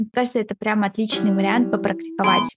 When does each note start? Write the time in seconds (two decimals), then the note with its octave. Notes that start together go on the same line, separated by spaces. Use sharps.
1.12 F#3 G3 C#4 E4
2.24 G#2 E3 B3 G#4 C6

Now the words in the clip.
Мне кажется, это прям отличный вариант попрактиковать.